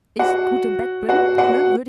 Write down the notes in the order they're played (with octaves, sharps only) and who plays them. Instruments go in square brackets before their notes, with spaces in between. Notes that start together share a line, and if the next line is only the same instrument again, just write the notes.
[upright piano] F#4 F#5
F#4 F#5
F#4 F#5